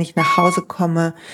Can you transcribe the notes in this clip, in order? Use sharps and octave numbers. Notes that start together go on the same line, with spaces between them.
C#6